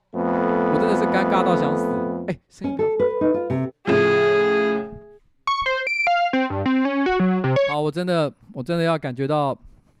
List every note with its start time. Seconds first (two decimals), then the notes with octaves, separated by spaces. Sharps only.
0.15 F2 A3 B3
2.64 C#4
2.79 A4
2.99 B4
3.21 D#4
3.34 F4
3.50 C3
3.87 A2 C#3 F3 G#4
5.47 C#6
5.66 C5
5.87 D7
6.07 F5
6.33 C4
6.50 G2
6.66 C4
6.85 C#4
7.06 F#4
7.20 F#3
7.44 C3
7.56 C#5